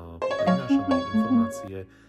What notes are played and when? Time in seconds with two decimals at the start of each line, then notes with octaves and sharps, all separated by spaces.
0.22 C5
0.31 C#5
0.39 D#5
0.46 F#3 C#5 F5
0.69 C#4
0.87 C#4
0.91 C4 C#5
1.13 A3
1.30 C4
1.35 A#3